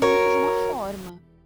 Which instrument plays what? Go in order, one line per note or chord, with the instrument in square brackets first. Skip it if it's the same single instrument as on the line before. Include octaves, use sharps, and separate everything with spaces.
[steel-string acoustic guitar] F#4 A#4 C#5